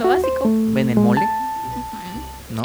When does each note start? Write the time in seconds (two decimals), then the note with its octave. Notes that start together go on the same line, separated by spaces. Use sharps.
0.04 F#4
0.24 C5
0.45 A3
0.97 G#3
1.17 A5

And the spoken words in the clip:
lo básico. Venden mole. ¿no?